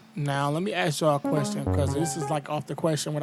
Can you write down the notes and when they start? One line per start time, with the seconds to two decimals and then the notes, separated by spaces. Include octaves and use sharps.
1.24 C#4
1.37 G#3
1.67 F#2
1.88 C#3
2.01 G5
2.22 G#4